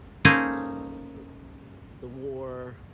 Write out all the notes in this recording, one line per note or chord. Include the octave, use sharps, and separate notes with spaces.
A#3 C#4 D#4 G#4 A4 C5